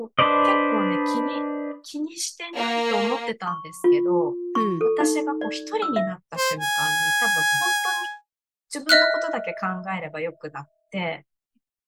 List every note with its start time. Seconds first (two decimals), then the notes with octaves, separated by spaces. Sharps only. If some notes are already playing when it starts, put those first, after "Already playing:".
0.19 D4 B4 C5 D5 D#5
2.55 A#3
3.47 C#6
3.84 F4
4.55 C#6
4.81 A4
5.00 D#4
5.41 D5
5.82 E6
5.96 E5
6.37 C5
6.59 G#5
8.89 D#5 E5 F6 F#6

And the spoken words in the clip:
結構ね、気に、気にしてないと思ってたんですけど、うん。私がこう一人になった瞬間に多分本当に自分のことだけ考えればよくなって、